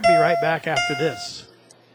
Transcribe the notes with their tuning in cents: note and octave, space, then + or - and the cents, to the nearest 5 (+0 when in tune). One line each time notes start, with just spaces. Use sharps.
F5 -45
F5 +15